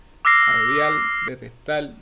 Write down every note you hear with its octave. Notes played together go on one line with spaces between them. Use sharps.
D6 E6 F6 A#6 C7